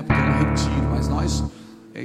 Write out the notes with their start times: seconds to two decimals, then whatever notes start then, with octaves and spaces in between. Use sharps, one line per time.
0.10 D2 A2 C#3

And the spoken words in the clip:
Porque é um retiro, mas nós é,